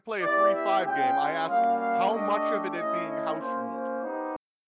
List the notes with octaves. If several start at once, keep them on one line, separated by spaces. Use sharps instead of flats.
B3 E4 G4 D5
E5
G#3 C#4 F4 G5
G3 A#3 C#4 F#4 F5
F5
A3 D4 G4 D#5
A3 C#4 E4 D#5
D#5
A#3 C#4 F4 C5
C5
B3 D#4 G4